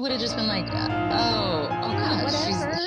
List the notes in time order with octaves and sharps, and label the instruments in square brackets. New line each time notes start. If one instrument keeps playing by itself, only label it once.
[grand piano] A#1 D5
A#1
A#1
G#2
F3 F5
A#1
A#1
A#1
F3 G#5
G#2
A#1
A#1
G#2 G#5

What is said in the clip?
would have just been like, oh, oh, yeah, gosh, whatever. She's,